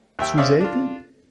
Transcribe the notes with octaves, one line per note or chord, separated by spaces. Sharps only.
D#2 E5 G5
C4 C#4 G#4 D5 E5 F5
D4 F4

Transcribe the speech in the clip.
zu selten?